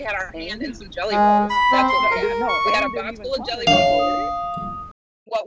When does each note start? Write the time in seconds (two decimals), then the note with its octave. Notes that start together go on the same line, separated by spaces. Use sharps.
1.11 G#3
1.50 B5
1.72 C4
1.89 C6
2.11 A#4
2.49 C#6
3.67 D4 C#5 F5
3.99 D#6